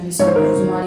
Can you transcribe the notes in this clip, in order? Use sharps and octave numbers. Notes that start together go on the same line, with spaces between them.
G#2 C#5
C5
D#3 A#4
C5
D#3